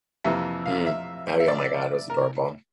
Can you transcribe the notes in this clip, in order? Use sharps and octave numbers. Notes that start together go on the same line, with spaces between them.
F2 C3 E3 A#3 E5
F5
E5
E5
D5
A#4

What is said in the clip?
Hmm. Abby, oh my god, was adorable.